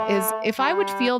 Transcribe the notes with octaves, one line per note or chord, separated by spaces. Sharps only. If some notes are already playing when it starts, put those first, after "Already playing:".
Already playing: A3
G3